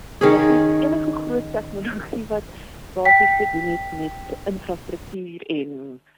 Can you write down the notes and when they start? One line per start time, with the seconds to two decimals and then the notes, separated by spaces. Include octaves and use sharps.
0.21 D#3 C#4 G#4
3.05 G5 B6